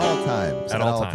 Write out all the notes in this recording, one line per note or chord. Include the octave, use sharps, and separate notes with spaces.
G3 C#4 D4 E4 F#4 G#4